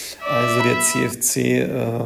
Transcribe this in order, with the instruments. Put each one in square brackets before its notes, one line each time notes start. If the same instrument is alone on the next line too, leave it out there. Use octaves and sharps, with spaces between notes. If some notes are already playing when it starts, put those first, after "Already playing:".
[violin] D5 [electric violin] E5
[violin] B5